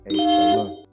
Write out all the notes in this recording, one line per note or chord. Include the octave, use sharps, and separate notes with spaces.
D#4 G4 F5